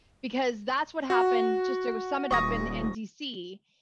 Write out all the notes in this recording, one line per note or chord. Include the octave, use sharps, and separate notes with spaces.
F#4
D#1 C#6 D#6 A#6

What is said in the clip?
because that's what happened. Just to sum it up in, in DC,